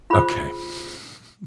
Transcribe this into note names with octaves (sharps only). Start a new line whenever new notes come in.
F4 G#4 C5 B5